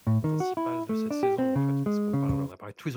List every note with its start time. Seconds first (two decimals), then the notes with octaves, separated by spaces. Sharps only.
0.07 A2
0.24 D#3
0.40 F#4
0.57 E4
0.89 A3
1.11 D4
1.23 G4
1.38 C4
1.56 C#3
1.86 G#3
2.13 C#3